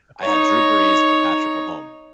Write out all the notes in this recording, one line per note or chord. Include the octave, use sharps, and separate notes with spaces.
D#4 C#5